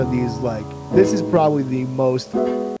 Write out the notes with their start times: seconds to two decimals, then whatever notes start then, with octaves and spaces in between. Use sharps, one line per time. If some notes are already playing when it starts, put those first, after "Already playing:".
Already playing: E2 C#3 E3 G#3 B3
0.91 A2 G#3 D#4 F#4 B4
2.33 G#3 B3 F#4 B4 E5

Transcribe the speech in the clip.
of these like this is probably the most